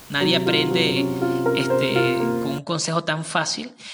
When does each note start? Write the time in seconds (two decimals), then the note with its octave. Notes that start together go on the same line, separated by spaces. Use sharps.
0.20 C3 F#3
0.46 F4
0.71 F#3
0.96 C#4
1.21 F4
1.46 A#4
1.70 C5
1.95 F4
2.20 A#3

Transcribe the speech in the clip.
nadie aprende este, con un consejo tan fácil,